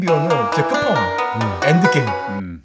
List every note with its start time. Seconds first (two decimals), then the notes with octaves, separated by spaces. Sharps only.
0.08 E3
0.30 A#3
0.52 E3
0.74 D4
0.96 A#4
1.18 B3
1.41 G3
1.62 F#4
1.84 B4
2.07 C#4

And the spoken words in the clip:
레인비어는 진짜 끝판왕. end game. 음.